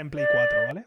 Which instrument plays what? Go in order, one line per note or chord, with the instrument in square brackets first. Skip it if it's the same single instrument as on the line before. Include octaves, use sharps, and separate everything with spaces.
[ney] D5